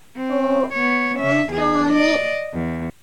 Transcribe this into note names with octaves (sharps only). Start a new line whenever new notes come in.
C4
B3 C#5
C#3 E5
E2 G#4
D5 D#5
E2